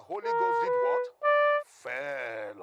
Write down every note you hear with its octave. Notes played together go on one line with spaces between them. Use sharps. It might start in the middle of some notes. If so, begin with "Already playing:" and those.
A#4
B4
D5